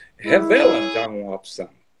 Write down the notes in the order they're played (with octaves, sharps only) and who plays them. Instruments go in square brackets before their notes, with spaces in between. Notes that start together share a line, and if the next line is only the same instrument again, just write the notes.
[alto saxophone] G#3 [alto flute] E4
[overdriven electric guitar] G#4 [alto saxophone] C#5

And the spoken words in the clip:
revela já uma opção,